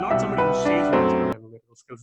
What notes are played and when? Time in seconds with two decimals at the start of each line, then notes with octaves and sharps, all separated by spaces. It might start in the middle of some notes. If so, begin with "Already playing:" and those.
Already playing: C2 B2 G3 F#5 G5
0.11 C2 B2 G3 E5
0.38 B4
0.65 D4
0.93 F#2 F#3 A3 C4